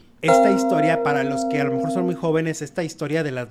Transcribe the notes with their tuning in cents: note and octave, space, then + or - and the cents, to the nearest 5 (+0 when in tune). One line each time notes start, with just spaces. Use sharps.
C4 +0 A#4 +10 F5 -35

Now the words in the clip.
esta historia, para los que a lo mejor son muy jóvenes, esta historia de las